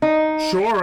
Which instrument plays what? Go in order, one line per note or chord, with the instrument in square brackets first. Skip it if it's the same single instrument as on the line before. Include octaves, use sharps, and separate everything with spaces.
[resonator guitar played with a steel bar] D#4